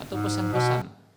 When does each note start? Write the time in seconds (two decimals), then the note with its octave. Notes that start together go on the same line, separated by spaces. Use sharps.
0.10 G#2
0.52 B2